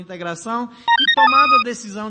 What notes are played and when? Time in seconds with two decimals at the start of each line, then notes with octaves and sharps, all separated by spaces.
0.88 A#5
0.98 G6
1.07 A#6
1.17 A5
1.27 D#6